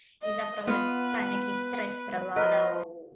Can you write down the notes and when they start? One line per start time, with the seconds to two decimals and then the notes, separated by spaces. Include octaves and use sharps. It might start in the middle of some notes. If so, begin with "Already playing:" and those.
0.23 D#5
0.67 B3 F4 B4
2.36 F3 A#4 B4 D#5